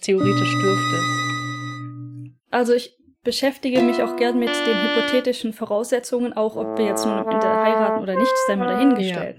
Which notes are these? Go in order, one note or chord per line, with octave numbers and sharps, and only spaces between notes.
B2 D4 D#6 B6
B3 F4 E5
D4
A2
A3
C5
B3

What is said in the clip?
theoretisch dürfte. Also ich beschäftige mich auch gern mit den hypothetischen Voraussetzungen, auch ob wir jetzt nun am Ende heiraten oder nicht, sei mal dahingestellt.